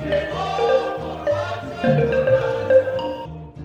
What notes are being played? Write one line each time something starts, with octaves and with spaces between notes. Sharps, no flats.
D5
A#4
C5
D5
D3 G3 A#3 C5
A#4
C5
C5
A#4
C5
A#5